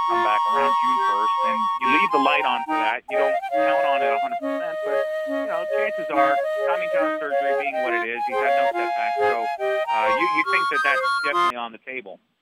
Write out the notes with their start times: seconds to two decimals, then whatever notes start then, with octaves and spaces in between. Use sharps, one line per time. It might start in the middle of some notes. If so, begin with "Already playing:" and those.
Already playing: A#5 C#6
0.09 F4
0.52 G#4 C#5
0.95 G4
1.38 C5
1.81 G4 A#5 C#6
2.10 G#5 C6
2.24 C5 G5
2.31 G#5
2.39 G5 A#5
2.67 D#4 G5 A#5
3.07 G#5
3.11 G#4 C#5 D#5 G5
3.33 F5
3.42 G5
3.51 D#4 C#5 F5
3.98 G#4 C#5
4.31 F5
4.41 C#4 D#5
4.84 G#4 C#5
5.27 C#4
5.70 G#4 C#5
6.13 D#4 C#5 F5
6.35 C#5
6.42 D#5
6.56 G#4 C#5
6.71 D#5
6.92 C#5
6.99 D#4 D#5
7.29 C#5 F5
7.43 G#4 C#5
7.58 G5
7.65 F5
7.72 D#5 G5
7.86 F4
8.17 G#5
8.29 G#4 C5 G5
8.44 C#5 F5
8.63 A#5
8.72 F4 F5 G#5
9.15 G#4 C5
9.58 G4 D#5 G5
9.87 G5 A#5
10.02 C5 C#6
10.17 G#5 C6
10.45 G4 C#6 F6
10.74 D#6 G6
10.84 C5 C#6
10.94 D#6
11.02 C#6 F6
11.23 C#6
11.31 F4 C6 D#6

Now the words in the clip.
to come back around June 1st, and you leave the light on for that. You don't count on it 100%, but you know, chances are Tommy John surgery being what it is, he's had no setbacks, so uh, you you think that that's definitely on the table.